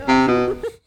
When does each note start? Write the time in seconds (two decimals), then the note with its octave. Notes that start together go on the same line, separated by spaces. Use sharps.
0.08 C3
0.28 B2